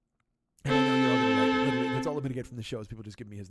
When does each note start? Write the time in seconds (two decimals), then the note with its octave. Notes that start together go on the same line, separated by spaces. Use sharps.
0.67 C4 A4